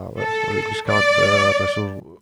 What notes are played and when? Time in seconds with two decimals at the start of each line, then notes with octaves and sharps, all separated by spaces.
0.18 A4
0.89 D5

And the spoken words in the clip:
bez, hori, bizka bat eh, resur,